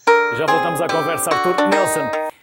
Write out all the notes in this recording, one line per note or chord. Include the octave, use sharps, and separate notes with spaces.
D3 A#4
C4 G#4
D3 G4
D3 F#4
D4
D#3 D#4
D#3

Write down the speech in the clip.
Já voltamos à conversa, Arthur. Nelson,